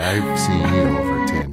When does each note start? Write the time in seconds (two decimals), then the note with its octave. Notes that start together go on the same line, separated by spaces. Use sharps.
0.18 F#2 C#3 F#3 G#3 C#4 G#4
0.63 C#4 C#5
1.08 G#3 B3 C#4 B4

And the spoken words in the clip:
I've seen you over 10